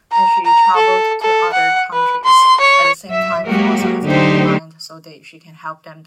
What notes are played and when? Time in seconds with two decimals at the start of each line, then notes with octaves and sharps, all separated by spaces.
0.12 A#5
0.45 A#5
0.76 A4
1.22 A4
1.54 F#5
1.93 B4
2.24 C6
2.60 C#5
3.07 F#3 E5
3.47 F#3 G#3 A#3 F#4 G4 A#4
4.04 D3 F#3 A3 D#4 G4 C5